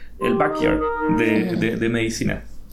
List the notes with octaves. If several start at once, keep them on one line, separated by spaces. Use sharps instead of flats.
G4 C6
D#4
D#6
A#4
A#4 D#6
D#4
D#4